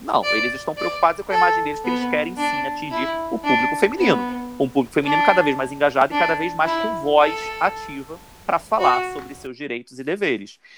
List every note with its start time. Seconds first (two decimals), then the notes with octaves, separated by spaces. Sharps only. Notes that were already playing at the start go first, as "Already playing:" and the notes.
0.23 D5
0.77 D5
1.31 A4
1.84 B3
2.37 D4
2.91 E4
3.44 D4
3.98 B3
5.04 D4
6.11 D4
6.65 E4
7.18 A4
8.79 F#4